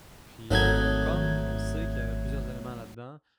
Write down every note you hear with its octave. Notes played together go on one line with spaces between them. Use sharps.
G#1 F#3 A3 D#4 G#6